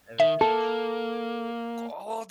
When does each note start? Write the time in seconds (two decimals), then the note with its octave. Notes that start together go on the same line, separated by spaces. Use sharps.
0.20 D#3 E5
0.41 A#3 A4